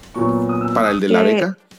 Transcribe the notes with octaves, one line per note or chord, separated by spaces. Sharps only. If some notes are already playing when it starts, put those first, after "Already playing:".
A#2 F#3 B3 C#6
D#6
E6
E6
D#6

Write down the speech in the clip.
para el de la Eh, beca.